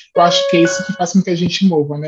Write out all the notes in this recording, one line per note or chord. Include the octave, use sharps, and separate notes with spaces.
C#5
F#6